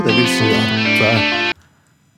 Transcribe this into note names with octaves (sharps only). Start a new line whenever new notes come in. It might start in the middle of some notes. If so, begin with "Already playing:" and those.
Already playing: F3
C4 G4
B3 C4
A3
A2
A2
A3
G3 D4
D4
A3 D4
F4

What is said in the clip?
Det vil si at, eh,